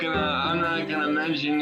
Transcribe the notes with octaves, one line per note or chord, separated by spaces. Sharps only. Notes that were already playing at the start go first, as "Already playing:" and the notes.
Already playing: C4
F2 G3 G4
D3 E4
G3
C4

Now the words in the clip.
gonna, I'm not gonna mention